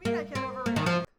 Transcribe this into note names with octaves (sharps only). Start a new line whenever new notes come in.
A#3
C4
A#3
D#3
F3